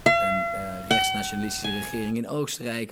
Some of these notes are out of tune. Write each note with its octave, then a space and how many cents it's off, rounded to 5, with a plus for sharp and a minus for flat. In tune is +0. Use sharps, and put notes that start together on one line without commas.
F5 -45
F#5 +45
G#5 +10